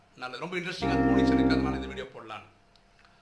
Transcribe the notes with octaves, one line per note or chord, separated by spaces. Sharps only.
C2 A#3 C4 C#4